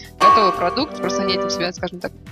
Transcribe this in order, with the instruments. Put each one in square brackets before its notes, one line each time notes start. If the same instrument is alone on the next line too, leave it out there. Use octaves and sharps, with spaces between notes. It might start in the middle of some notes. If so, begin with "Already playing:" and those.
[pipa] A#3 F#4 G4
[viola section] G3 B3 D5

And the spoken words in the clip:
готовый продукт, просто они этим себя, скажем так,